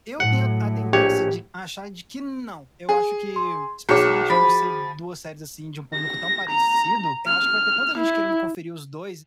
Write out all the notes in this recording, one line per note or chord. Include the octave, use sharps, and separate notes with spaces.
A2 F#3 F#5
A#1 G4 C#5
G#4
C6
B1 F#4 G#4 C#5 G5 C#6 D6
F3 B5
A#6
A#5
F6
E4